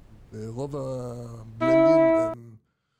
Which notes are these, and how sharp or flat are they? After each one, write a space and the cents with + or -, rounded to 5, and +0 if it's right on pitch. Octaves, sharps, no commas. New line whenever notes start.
E4 -15